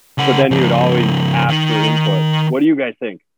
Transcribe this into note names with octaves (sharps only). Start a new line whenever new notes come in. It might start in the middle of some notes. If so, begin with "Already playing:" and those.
C#3 F#5
C#3 F3
D#3 D#4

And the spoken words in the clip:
but then he would always ask for input. What do you guys think?